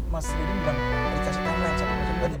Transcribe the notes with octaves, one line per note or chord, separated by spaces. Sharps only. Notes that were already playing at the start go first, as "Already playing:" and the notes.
D3 B3
B2 D5
B4
A4 D5
F#3 D4
F#2 B4 E5
F#3 A3